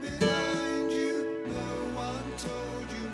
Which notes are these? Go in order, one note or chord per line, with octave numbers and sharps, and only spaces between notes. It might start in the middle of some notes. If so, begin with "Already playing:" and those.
E4 A4 D5